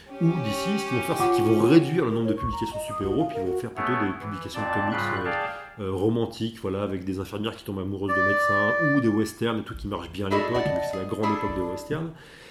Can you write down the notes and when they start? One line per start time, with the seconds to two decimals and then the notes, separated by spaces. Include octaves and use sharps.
0.11 C#4 G4
1.20 F4 F#5 D6
2.10 A#4
2.24 C#5
2.37 C#6
2.52 A#5
2.73 D#5
2.90 D#6
3.03 F#4
3.18 F5
3.34 A#4
3.46 F#4
3.76 A3 B3 E4 G#4 C#5
4.21 E3
4.54 F2 A#2 D5 A5
4.91 G#2 C#3 G3 F4 B5 F#6
5.25 G#4 D5 F5 G5 A5
8.09 D5
10.30 D4 E4 F#4 G#4 A4 D#5
10.54 D5 D#5 F#5 A5
10.93 G#4
11.23 D4 E4 G#4 A4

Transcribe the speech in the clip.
ou d'ici, ce qu'ils vont faire, c'est qu'ils vont réduire le nombre de publications de super-héros, puis ils vont faire plutôt des publications de comics euh, romantique, voilà, avec des infirmières qui tombent amoureuses de médecins, ou des westerns tout qui marche bien à l'époque, vu que c'est la grande époque des westerns.